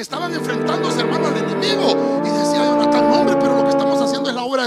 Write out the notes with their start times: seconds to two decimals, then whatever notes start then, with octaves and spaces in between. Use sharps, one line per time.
0.10 D#3 G3 B3 E4 A4
1.67 C#4
2.20 D3 F3 A#3 D4
3.24 C#4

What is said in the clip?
estaban enfrentándose, hermano, al enemigo. Y decía Jonatán, no, hombre, pero lo que estamos haciendo es la obra